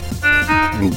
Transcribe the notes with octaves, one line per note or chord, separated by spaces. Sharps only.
D4
D#4